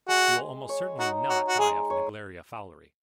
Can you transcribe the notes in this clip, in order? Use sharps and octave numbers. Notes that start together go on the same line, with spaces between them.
G#3 F#4
G#3
C#5
D#4 F#4
F#4 C#5
F#4
G#3 G#4
C#5